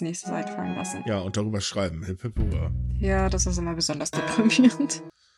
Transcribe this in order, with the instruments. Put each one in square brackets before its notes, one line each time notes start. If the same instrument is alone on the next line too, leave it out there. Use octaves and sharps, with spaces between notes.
[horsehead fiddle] G#3 F#5
F#3 G#5
[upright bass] B1 E2
[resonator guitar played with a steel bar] D#3 E3